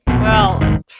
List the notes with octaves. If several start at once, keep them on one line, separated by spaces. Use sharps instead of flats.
A#1 F2 B2
F1 D#2 B2
E1
F1 B1 G#2 D#3